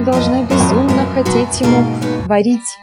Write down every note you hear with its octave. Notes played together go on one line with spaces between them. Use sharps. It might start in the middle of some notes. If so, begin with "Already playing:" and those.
Already playing: F#2
F3 B3 F4 B4 D#5
F#2 F#3 C#4 F#4 A#4 D#5
F2
F#2
F#2 G#3 B3 F4
B2 F#3 B3 F#4
G#2 B2 A#3 F4 G#4
B3 D#4 G#4 C#5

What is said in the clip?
должна безумно хотеть ему варить